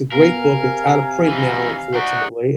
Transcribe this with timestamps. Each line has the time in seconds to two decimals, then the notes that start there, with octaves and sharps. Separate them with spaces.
0.12 B2 A#4 F5 G#5
0.52 C3
1.28 E3 D#4
1.94 D#4 F#4 C5 D5 F#5